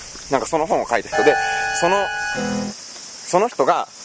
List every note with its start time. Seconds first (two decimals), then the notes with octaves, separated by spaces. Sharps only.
1.12 D3 D#5 G5 G#5 F#6 A6
2.35 E2 B2 G#3 C4